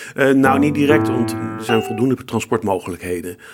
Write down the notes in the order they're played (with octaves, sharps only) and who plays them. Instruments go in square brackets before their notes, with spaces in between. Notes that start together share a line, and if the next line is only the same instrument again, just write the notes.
[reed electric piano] G2 A3 B3
[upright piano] A2
[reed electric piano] G4 F#5 [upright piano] E7 F7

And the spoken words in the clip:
Uh, nou, niet direct, want er zijn voldoende transportmogelijkheden.